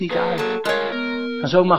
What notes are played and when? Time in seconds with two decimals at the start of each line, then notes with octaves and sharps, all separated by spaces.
0.10 A#3 G#4 B4
0.38 F#3 A4 A5
0.65 G#3 F4 G#4 A#4 C#5 F5
0.92 B3 A#4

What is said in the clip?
niet uit. Kan zomaar